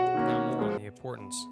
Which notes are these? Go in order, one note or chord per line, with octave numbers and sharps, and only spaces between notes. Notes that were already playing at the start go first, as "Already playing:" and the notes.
Already playing: F#4 F#5
D#3 A#3 C#4
F3 G#3